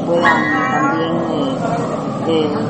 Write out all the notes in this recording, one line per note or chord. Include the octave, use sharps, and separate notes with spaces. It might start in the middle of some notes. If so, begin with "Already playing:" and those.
C6 C#6 G#6 A#6 B6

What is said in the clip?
puedan también eh, eh,